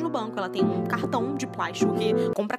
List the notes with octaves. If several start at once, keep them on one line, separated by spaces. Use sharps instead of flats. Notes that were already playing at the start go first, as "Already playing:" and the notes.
Already playing: B2
A2 F3 G4
G4
A2 F3 G4
A3
B3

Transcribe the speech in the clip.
no banco, ela tem um cartão de plástico que compra